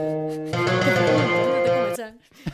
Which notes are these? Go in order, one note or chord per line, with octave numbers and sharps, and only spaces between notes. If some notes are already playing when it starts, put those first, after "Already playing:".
Already playing: D#3
F3
F#3
F#3
F3
D#3
F3
F3